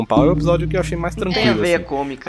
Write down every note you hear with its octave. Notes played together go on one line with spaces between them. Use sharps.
A#1 D#3 D4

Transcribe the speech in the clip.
um pau, é o episódio que eu achei mais Tem a tranquilo. veia assim. cômica.